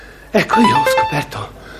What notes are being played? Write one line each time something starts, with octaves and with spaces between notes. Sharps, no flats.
A5
B5
A5
C5
A5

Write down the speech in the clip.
Ecco, io ho scoperto,